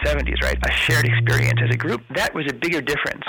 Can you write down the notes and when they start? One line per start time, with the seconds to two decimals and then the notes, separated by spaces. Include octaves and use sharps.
0.02 B1
0.88 A#2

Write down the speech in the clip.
70s, right? A shared experience as a group. That was a bigger difference.